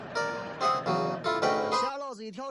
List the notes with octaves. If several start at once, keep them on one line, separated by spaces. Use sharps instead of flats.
A#4 D5
C4 G#4 E5 F#5 D#6
E2 C#3 F#3
E4 F4 A4
D2 G#2 C#4 B4 G5 B5
G#4 B4 C5